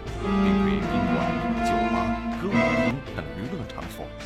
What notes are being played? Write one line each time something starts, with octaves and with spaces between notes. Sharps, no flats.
G3 A3 G4 G#4
F#2 A#2 D#3 E3 B3 F4
A3 A#3 F4
A#2 D#3 B3 C5 E5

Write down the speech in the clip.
并对宾馆。酒吧、歌舞厅等娱乐场所